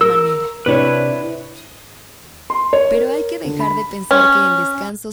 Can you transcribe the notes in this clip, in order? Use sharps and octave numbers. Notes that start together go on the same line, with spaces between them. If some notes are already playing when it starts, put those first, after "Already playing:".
A#4 E6
C3 D4 E4 B4 C#5
C6
C#5
A#4
D3
B5
C#4